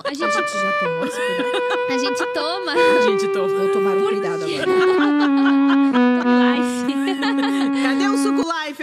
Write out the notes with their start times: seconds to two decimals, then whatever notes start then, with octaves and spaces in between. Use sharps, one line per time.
0.22 D5
0.55 D5
0.86 B4
1.17 B4
2.76 B4
3.08 G4
4.67 F#4
4.99 D4
5.30 C#4
5.94 B3
6.25 B3
6.57 B3
6.88 C#4
7.21 C#4